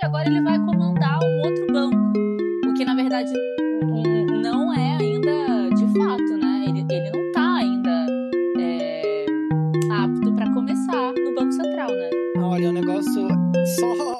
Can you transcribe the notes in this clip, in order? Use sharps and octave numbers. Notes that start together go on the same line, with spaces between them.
D3
D4
G#3
F3
D#3
B4
F4
B3
G#3
G#4
F4
C4
C4
D5
B4
D#4
D#3
F4
D4
B3
D#3
G#4
F4
B3
G#3
G4
D#4
C4
D#3
C5
F4
B3
B3
B3
C5
F4
B3
D5
G#4
D#4
D#3
F4
B3
G#3
C4
C4
B4
F4
C4
D5
B4
F4
F3
F4
D4
B3
F3
C5
F4